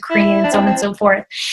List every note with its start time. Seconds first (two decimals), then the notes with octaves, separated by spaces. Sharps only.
0.10 E4
0.44 D4
0.52 C4
0.66 C4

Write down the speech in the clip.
korean and so on and so forth.